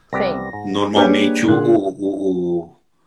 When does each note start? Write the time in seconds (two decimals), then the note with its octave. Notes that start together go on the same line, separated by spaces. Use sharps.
0.13 C2 B3 G4 A#6
0.53 G#2
0.96 G3 A#3 D4 G4 G#4 B4 C#5
1.48 A#2 D3 G#4 F#6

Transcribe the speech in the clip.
Sim. normalmente o, o, o,